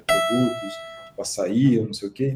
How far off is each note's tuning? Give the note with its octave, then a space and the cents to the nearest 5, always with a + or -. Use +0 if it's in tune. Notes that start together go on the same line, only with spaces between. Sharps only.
E5 +0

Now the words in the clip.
de produtos, o açaí, não sei o quê.